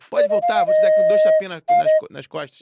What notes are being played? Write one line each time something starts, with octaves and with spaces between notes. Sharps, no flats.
D5
D#5
F5
F5
D#5
F5
D#5